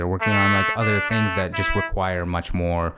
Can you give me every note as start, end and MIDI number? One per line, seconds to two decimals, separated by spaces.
0.21 0.72 57
0.80 1.08 62
1.10 1.41 57
1.54 1.86 64